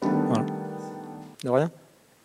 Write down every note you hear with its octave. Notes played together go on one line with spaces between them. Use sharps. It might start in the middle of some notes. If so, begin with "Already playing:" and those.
D#3 G3 A3 B3 D4